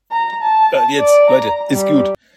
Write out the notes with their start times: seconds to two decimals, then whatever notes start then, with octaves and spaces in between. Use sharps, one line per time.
0.11 A#5
0.42 A5
0.99 D5
1.30 A#5
1.71 G3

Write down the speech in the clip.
äh, jetzt, Leute, ist gut